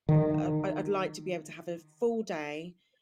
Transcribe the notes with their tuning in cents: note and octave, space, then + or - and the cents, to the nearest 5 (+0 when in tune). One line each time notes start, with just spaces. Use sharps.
D#3 -30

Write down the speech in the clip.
I, I'd like to be able to have a full day